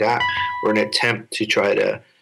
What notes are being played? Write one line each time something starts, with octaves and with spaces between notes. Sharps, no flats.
B5
G#6
B5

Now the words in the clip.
that or an attempt to try to